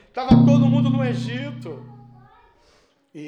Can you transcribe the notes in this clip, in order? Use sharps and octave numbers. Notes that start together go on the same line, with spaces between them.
B2 D#3 A#3 C4